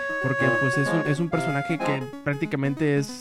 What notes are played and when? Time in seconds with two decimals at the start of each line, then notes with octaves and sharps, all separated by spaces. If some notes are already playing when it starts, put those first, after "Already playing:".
Already playing: C#5
0.39 A#2
0.85 F3 G#3
1.32 C3 F5
1.79 F3 G#3 C4 G#5
1.89 A#5